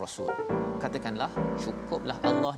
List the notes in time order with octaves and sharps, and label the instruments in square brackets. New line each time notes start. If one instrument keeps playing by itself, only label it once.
[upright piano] C5
A#4
A4
[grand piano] A1 A2 E3 G3 A#3 [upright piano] G4
[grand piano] A1 A2 E3 G3 A#3
[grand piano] A2 E3 A3 C4 E4 [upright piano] D4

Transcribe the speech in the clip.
rasul katakanlah cukuplah Allah